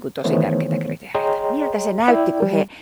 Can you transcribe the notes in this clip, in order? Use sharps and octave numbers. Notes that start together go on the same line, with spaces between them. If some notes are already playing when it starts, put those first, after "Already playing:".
D#3 E3 A3 B3 C5 C#5
G#4 C#5 D#5 G5 A#5 C6
E4 D5 G5
G3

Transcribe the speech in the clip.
kuin tosi tärkeitä kriteereitä. Miltä se näytti, kun he